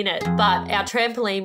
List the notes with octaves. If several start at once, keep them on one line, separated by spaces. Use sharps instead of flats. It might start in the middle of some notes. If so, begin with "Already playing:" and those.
F2 G#4